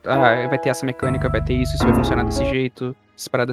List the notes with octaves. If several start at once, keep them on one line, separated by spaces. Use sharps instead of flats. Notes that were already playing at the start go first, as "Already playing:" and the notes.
E4 B4 G#5
G1 D2 E5
F1 A#1 F2
A2 G#4
C#4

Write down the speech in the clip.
Ah, vai ter essa mecânica, vai ter isso, isso vai funcionar desse jeito, essa parada